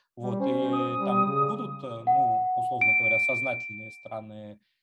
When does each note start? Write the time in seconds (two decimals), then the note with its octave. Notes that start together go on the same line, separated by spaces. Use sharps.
0.23 G3
0.40 C#4 C5
0.72 D#6
0.96 G3
1.26 C#3
2.07 F#5
2.81 D7